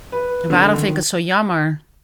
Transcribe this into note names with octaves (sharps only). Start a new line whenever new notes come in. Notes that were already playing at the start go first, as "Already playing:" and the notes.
B4
D3
D#3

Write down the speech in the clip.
waarom vind ik het zo jammer?